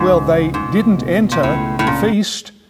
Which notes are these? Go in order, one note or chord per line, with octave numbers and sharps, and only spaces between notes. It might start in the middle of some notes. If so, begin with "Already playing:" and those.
Already playing: C#2 G#2
C#2
C#2 G#2
B2
A#2
C#2 A2
A2
A#2 C#4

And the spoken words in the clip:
well, they didn't enter the feast,